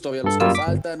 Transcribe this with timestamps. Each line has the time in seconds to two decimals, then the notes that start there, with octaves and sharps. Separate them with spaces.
0.24 G2 A4
0.40 F#2 G3 A#3 F4 E6
0.55 D6 B6
0.67 G1